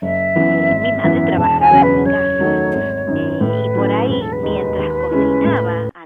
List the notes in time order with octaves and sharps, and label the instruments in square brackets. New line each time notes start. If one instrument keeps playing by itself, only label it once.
[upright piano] F#1 [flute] E5
[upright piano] F#2 E3 B3 E4
G#1
F#2 E3 B3 E4
[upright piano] E1 [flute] A5
[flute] G#5
[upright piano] E2 C#3 F#3 C#4
[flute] B4
[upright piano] F#2 [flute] C#5
[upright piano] D#3 F#3 A3 D#4
G#1
F#2 D#3
[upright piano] A2 [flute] B4
[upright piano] F#3 A3 C#4 E4
[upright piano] E1 [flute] B4
[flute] A4
B4
[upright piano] D#2 D#3 G#3 D#4
D#2
C#3 G#3 C#4 E4
A2